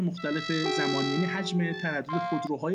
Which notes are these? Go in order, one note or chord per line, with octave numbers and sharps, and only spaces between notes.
E5
F#4 G#4 G5
A5
A#3 F5 C6